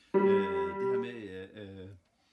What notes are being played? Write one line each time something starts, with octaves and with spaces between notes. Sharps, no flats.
G3